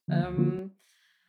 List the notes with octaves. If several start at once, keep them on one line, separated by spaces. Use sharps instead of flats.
D3 F3 A#3
D2
D3 F3 A#3 F4